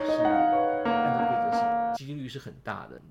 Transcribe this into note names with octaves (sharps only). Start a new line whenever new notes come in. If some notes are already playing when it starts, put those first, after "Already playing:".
Already playing: D#4 C#5
D#5
D#4 F#5
F5
B4 C#5
A#3
A#3
A#3